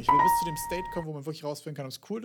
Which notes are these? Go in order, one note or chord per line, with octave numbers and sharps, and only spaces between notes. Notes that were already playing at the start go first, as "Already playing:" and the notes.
B5
A#5